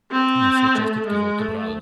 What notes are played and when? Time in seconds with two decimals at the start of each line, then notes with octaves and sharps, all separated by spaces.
0.12 C4
0.75 A3
1.06 G#3
1.39 A3